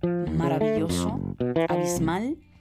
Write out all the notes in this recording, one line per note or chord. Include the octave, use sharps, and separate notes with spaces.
F3
D#2
C#3
A3
G#2
F2
F#1
B2
E3
F3
C2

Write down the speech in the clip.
maravilloso abismal,